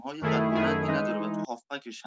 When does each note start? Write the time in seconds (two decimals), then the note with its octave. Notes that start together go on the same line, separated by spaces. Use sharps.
0.21 F#2 D#3 A3 E4 G#4
0.55 F#2 D#3 A3 E4 G#4
0.88 E3 G#3 D#4